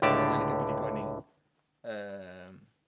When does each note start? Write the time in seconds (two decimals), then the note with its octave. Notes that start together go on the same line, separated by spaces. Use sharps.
0.02 C#2 A2 D3 G4 D5 A5